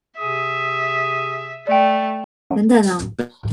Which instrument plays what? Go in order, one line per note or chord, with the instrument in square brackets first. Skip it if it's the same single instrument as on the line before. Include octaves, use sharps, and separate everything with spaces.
[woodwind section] C3 G#4 D#6 [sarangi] E5
[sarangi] A3 [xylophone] D5 G5